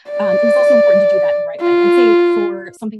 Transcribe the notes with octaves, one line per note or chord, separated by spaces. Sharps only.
D5
F4